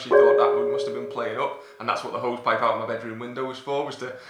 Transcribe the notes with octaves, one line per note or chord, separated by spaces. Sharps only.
F#4 G#4 C#5 D5